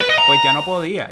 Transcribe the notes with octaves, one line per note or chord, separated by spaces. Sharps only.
B4
D#5
A#5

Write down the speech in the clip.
pues ya no podía.